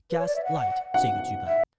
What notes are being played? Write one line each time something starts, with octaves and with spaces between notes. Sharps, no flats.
B4
C#5
D5
E5
F#5
F#5
E5